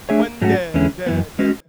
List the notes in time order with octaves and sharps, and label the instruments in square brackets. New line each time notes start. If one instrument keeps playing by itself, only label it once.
[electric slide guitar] A3 D4 G#4 C#5 E5
G#2 F#3 A3 C#4 F#4
E2 D3 G#3 C#4 E4
F#2 E3 B3
G#3 C#4 F#4